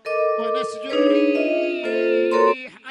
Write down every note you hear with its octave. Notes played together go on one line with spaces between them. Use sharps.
A4 A#4 D#5 D6
D4 D#4 G#4 B4 C#5
F4 D#5 E5
A#3 F4 A4 C5
F#4 A4 A#4 C#5 A#5 C6